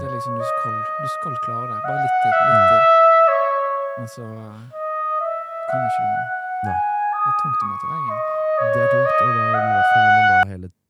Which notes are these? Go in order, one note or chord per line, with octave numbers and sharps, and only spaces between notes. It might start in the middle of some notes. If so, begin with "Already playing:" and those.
Already playing: C#5
D#5
F#5
E5
C#5
D#5
E5
F#5
F#5
G#5
D#6
C#6
D#5
C#5
D#5
F#5